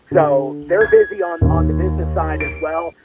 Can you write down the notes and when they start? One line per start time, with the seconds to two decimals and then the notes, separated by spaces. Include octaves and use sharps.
0.11 D3
0.81 G#6
1.41 D#2
2.40 D7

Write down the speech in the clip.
So they're busy on on the business side as well.